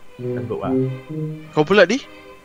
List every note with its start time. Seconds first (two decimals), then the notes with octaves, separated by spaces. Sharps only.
0.18 B2
0.64 C3
1.09 D#3